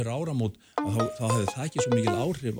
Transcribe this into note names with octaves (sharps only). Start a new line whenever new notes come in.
D4
D#5
C5
G#5
B4
B4
F4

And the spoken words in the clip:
fyrir áramót að þá, þá hefði það ekki svo mikil áhrif